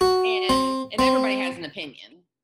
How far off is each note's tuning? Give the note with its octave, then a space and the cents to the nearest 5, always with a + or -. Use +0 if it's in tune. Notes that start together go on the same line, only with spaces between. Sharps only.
F#4 +0
C4 +15
C4 -5